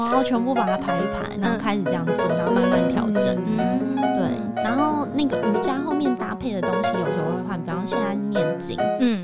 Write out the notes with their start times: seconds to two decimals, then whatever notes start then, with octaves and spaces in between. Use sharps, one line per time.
0.12 B2 B4 D#5
0.35 F#3
0.55 F#3 F5 G#5
0.67 D#5 F#5
0.78 C#3
0.88 C#5 F5
0.99 G#3
1.20 G#3
1.43 C#3
1.64 C#3
1.85 B2 B4 D#5
2.07 G#3 G#4 B4
2.18 A#4 C#5
2.29 A#2 B4 D#5
2.47 A#4
2.50 F#3
2.56 B4
2.64 C#5
2.72 A#2 B4 D#5
2.95 G#3
3.15 B2 B4 D#5
3.37 F#3
3.58 B2 D#5 F#5
3.80 G#3
3.97 G#5
4.02 G#3 D#5 F#5
4.24 A#2
4.45 A#2
4.57 D#5 F#5
4.67 A#2 C#5 F5
4.78 D#5 F#5
4.90 G#3
5.11 A#2
5.32 F3 B4 D#5
5.43 A#4 C#5
5.53 G#3 F#4 A#4
5.64 F#4
5.76 B2 F4
5.91 F#4
5.97 F#3
6.05 F#4
6.18 F#3 F#4
6.41 B2
6.63 A#2 A#4 C#5
6.73 A#4 C#5
6.84 A#2 C#5 F5
6.94 A#4 C#5
7.05 F#3 G#4 B4
7.27 B2
7.50 B2
7.71 F#3
7.92 C#3 A#4 C#5
8.14 C#3
8.35 F3 B4 D#5
8.58 F3
8.78 G#3 D#5 F#5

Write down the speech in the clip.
然后全部把它排一排，然后开始这样做，然后慢慢调整。嗯，对。然后那个瑜伽后面搭配的东西有时候会换，比方现在是念经。嗯。